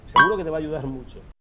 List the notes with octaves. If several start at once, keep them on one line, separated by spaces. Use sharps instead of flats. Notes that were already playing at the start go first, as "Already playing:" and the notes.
B5 C#6 G6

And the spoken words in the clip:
Seguro que te va a ayudar mucho.